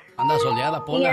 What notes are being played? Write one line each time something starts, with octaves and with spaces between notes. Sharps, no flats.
A#5
A#4
D#6
A5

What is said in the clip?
Anda soleada, y en Pola.